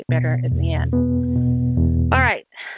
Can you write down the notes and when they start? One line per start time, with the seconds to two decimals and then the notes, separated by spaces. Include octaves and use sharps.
0.09 B2
0.52 E2
0.93 B3
1.35 B2
1.77 E2